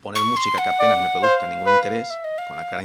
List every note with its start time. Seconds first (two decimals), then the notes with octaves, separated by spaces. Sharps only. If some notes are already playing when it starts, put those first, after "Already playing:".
0.15 C#6
0.37 C6
0.58 F#5
0.80 D5
1.23 C5 F5
1.66 B4
2.10 E5
2.24 D#5
2.38 F5